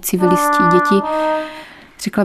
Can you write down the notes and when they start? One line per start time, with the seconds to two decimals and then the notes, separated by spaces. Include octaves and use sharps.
0.21 D4
1.01 D#4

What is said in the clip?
civilistí, děti. Řekla